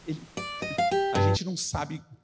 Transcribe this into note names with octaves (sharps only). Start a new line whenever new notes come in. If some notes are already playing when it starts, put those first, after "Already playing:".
D5
D#5
F5
G4
G2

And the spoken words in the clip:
Ele, a gente não sabe